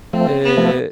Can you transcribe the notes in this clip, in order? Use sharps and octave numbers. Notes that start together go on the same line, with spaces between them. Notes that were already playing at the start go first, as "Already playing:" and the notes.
F3 A3 C4
B3
F3 A3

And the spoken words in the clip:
e,